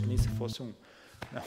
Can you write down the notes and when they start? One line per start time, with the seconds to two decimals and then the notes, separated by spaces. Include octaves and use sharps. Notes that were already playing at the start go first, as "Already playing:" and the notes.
Already playing: G#2
0.18 B2
0.27 A2